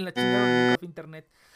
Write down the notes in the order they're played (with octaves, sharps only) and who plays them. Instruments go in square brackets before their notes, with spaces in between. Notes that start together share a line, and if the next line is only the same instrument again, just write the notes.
[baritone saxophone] B2